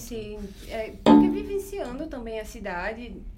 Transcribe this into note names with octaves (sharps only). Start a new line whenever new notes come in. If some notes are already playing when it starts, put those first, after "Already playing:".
D2